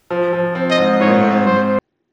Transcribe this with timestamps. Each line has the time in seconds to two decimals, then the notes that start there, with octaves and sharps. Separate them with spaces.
0.10 F3
0.33 F3
0.55 C4
0.71 D#5
0.78 G#2
1.00 G#2 C#5
1.23 C4
1.46 G#2 C5